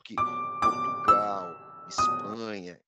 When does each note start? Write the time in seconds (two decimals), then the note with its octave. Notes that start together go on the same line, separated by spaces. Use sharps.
0.18 D6
0.62 D6
1.08 E6
1.98 D#6